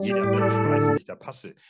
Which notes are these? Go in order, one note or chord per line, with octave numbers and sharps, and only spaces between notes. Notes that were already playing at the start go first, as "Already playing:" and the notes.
Already playing: G3
G4
A2
B4
A4
D3